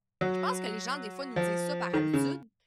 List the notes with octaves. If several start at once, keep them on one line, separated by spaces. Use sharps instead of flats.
F#3
F3
D#3
C#3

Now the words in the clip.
je pense que les gens, des fois, nous disent ça par habitude